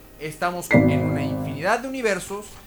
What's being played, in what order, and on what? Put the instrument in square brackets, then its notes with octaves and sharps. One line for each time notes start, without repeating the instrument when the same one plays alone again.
[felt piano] G#1 B2 D5 B6 C7